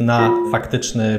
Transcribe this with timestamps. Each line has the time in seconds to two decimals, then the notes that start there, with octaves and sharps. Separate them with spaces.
0.19 F4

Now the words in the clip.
na faktyczny